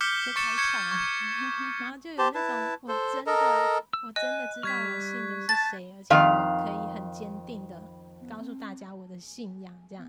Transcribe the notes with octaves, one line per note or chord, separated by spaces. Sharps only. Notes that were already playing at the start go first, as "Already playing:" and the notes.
D6 F6 G6 B6 C#7 G7
C#6 A6 C#7 E7
C#6 G#6 C#7
C#6 G#6
G4 C5 A5
E4 B4 A5
A4 C5
A4 A#4 D#5 A#5
E6
D#5 G#5 F#6
G3 C#6 F6 G#6 B6
A5 A6
F2 D#3 F5